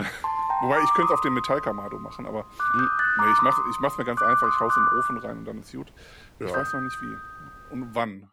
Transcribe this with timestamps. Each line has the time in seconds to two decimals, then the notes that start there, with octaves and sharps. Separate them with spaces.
0.24 A5 C6
0.49 G5 A#5
0.75 A#5 D6
1.02 C6 D#6
2.60 D6 F#6
2.79 D#6 G6
2.99 F#6 A6
3.19 A#5 D6
3.39 C6 D#6
4.17 D6 F#6
4.44 C6 D#6
4.70 D6 F#6
6.54 D#6 G6